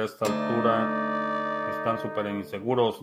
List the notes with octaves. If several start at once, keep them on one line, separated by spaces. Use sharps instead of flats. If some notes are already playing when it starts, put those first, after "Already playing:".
D2 A3 D#4 D5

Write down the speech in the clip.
a esta altura? Están súper inseguros,